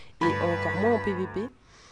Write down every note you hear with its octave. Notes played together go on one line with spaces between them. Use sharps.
D2 G2 B4 B5